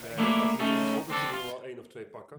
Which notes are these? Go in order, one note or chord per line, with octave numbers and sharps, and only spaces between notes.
A3 A#3 D4 E4 G#4
C#3 A3 C#4 D#4 A4
C4 D4 A4
F4